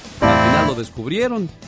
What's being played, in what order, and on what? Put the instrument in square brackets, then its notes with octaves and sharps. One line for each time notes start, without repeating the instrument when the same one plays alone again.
[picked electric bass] E2 A2 C3 [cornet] C4 [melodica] E4 [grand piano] D5 F5 A5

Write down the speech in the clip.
Al final lo descubrieron.